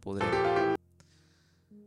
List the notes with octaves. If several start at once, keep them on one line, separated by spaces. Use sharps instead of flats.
A#2 F3 A4
G4
F4
A2 E3 G4